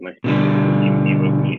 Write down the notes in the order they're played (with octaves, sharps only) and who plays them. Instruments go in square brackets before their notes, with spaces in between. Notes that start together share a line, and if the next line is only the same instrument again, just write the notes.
[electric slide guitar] B2 D3 G3